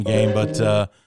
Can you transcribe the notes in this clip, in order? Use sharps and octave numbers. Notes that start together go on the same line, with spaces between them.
C#5
G3 C5
D#3